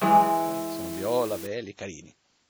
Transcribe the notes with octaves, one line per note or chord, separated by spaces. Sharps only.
E3 G#3